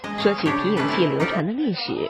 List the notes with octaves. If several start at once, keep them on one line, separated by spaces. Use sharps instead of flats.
G#3 D#5
G#4 C#5 F5
C#3 D4 G4 C#5
A3 C#4 D4 A4 B4
C4 E4
D#4 F4 G4 C5 D5